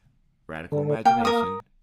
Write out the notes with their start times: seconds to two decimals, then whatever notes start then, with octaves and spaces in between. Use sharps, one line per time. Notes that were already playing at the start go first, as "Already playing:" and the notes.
0.72 D3
1.05 A#3 G5
1.25 A#4 D#6